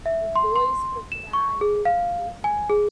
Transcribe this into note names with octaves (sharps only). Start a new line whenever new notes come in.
E5
C6
C6
E7
C#6
G#4
F5
G#5
G#4